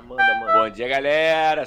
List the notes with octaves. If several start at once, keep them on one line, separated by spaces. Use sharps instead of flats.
G5
E5